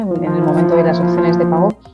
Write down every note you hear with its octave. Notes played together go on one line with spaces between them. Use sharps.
F3
F3
E4
F3
E4
A#3
F3
F3